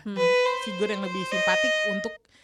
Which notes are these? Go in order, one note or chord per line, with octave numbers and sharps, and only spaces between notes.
B4
C5
C5
D#5